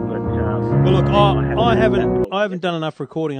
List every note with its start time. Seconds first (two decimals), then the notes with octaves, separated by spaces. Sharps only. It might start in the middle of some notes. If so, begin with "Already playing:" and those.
Already playing: A#1 G#2 F3 A#3
0.24 A#1 G#2 F3 A#3
0.67 C#2 C#3 F3
1.13 C#2 C#3 F3
1.58 B1 B2 F#3 B3 F#4
2.01 B2 F#3 B3 F#4